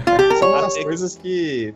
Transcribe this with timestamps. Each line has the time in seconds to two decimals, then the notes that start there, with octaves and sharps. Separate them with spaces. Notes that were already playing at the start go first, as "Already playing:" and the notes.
0.07 F4
0.19 G4
0.30 A#4
0.42 C#5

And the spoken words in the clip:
Isso é uma das coisas que...